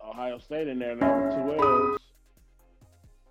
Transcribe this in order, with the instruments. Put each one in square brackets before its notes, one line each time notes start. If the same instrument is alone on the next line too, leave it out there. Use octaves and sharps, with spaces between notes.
[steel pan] C#4 [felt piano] E5
[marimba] G#4 [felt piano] B5 D#6